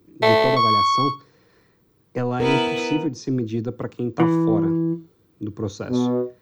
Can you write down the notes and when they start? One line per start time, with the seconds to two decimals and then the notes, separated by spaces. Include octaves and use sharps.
0.22 A3
0.56 C#6
2.40 B3 E4 A#4 B4
4.20 E3
5.90 B2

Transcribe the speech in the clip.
de toda avaliação, ela é impossível de ser medida para quem está fora do processo,